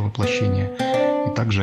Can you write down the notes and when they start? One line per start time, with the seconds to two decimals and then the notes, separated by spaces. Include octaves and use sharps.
0.23 B3
0.79 C4
0.94 D4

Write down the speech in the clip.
воплощения, и также